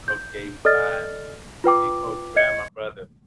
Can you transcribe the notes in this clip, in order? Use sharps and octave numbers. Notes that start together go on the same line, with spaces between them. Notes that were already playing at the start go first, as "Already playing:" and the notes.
G6
A4 D5 D#5 F6 A6
F4 B4 G5 D6
D#5 G#6 C#7